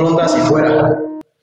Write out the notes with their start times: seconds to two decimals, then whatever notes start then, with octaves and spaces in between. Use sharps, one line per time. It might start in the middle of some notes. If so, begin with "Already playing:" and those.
Already playing: C#4
0.21 C#4 D#4
0.33 C#4 D#4
0.47 D#4 F4